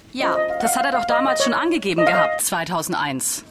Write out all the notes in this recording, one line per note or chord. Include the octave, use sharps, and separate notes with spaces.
C#4 F4 C5 D#5
D#5
F5
F#5
F5
F5
F5
D#5
D#5
C#5
D#5
F5
D#5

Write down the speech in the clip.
Ja. Das hat er doch damals schon angegeben gehabt, 2001.